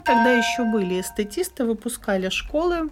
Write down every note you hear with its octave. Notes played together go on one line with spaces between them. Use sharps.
F5 A#5 G6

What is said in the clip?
Тогда еще были эстетисты, выпускали школы.